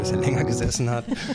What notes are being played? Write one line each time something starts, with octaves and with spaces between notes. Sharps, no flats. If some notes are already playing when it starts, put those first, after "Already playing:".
Already playing: E2 B2 F#3
B2
E2